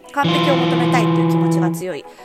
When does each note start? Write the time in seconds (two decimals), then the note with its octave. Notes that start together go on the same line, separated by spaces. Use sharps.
0.24 E3 F4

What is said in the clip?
完璧を求めたいっていう気持ちが強い。